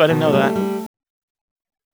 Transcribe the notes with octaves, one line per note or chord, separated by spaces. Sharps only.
B2 F3
A3
G3
A3
G3
A3